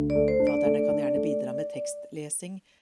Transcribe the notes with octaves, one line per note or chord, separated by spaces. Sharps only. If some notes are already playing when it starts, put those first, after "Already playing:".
Already playing: D2
D5
A3
C5
D4
D5
A3
D4
A3